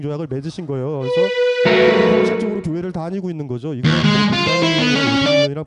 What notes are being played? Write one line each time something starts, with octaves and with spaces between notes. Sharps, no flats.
B4
F#3 A3 F#4 A#4
D#2
G#3
F4
C5
E4
B3
C#4
C#4
D5